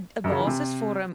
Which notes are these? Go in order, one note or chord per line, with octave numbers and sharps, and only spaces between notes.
F#2
C#3
E3
C3